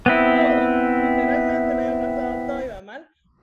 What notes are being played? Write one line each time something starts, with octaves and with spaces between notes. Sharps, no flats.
B3 C4 E4